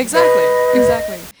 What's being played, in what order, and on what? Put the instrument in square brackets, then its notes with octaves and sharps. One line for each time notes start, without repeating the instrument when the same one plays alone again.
[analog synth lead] B4 [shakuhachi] D#5